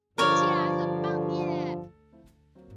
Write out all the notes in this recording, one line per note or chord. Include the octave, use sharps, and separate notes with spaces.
G2 D3 F3 A#4 C#5 D5